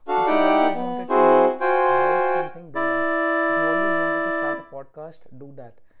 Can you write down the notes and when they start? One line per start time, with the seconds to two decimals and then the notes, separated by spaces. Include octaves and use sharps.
0.08 D4 F#4 A4 F5
0.27 D#4 E4 G4 D5 F#5 G5
0.74 B3
1.09 C4 E4 F#4 G#4 C5
1.61 F4 F#4 C5 G5 G#5
2.75 E4 D5